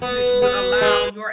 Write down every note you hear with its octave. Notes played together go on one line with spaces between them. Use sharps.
B3
B3
G#3